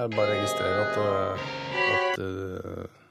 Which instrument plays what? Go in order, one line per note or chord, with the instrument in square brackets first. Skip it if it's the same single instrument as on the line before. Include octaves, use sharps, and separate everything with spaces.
[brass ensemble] F#1 C3 D#5 [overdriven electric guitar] G#4 [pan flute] C5
[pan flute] F#6
C6
[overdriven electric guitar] C#2 A#4 [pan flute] C5
[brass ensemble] F#4 [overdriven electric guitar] G4 [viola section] C#5 B5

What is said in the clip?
Jeg bare registrerer at, eh, at uh,